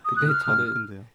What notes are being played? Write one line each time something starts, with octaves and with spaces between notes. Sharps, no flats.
D#6
F#6
F6